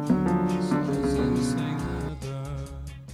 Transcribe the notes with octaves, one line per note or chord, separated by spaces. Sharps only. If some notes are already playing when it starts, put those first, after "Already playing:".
Already playing: D3
F#3
F3
D3
C#3
C#3
B2